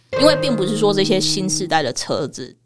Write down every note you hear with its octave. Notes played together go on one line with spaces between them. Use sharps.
D#3 C5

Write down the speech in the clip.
因为并不是说这些新世代的车子。